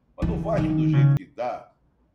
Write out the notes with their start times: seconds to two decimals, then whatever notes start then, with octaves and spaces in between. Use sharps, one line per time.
0.22 E3
0.58 D#3
0.93 C#3